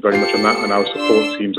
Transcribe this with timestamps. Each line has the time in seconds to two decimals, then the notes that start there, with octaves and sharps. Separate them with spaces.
0.12 F4 G4 A4 C7 C#7
0.97 D4 C6 E6